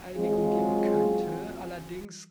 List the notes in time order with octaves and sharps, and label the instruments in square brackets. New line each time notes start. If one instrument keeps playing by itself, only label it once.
[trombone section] F#3 G#3 C4 F4 F#4 G#4